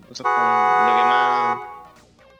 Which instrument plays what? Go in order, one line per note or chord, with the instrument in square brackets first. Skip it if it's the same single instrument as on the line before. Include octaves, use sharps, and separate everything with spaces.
[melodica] F#4 G#4 B4 F#5